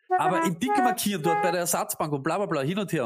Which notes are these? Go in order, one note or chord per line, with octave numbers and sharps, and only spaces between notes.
F#4
F#4
E4
G#4
F#4
G#4